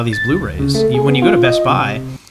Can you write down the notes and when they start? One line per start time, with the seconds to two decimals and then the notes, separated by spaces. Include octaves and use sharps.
0.13 A6
0.33 D2
0.59 C#3
0.75 A3
0.94 G#4
1.08 B3
1.22 F4
1.44 D#5
1.70 C3